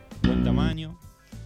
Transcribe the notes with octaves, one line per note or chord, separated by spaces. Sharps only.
B1